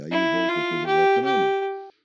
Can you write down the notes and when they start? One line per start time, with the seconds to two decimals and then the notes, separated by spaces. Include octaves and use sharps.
0.12 E4
0.49 F4
0.87 G4
1.24 G4